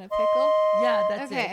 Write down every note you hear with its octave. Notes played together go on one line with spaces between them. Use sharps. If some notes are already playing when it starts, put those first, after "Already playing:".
D#5 C6